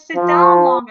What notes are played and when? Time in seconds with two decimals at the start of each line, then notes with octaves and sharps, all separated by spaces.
0.15 F3